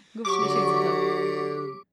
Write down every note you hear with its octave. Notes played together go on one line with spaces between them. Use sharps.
F#3 G4 C#6 D6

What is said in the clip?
גוף שלישי זה טוב.